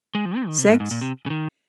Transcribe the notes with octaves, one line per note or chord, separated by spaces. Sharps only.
G#3
F3
C4
D#3
C3
G#2
G#2
A#2
C3
C#3
D#3